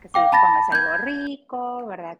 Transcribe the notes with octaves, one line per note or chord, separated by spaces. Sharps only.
F5 G5 D6
A5 B5 A6 A#6
G6 G#6